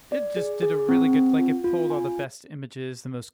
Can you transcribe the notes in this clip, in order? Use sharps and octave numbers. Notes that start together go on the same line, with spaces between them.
D5
G#4
G#4
C4
C4
F4
F4
G#5